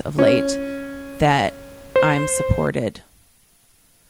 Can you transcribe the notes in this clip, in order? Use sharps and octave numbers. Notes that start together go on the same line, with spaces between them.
C#4
C5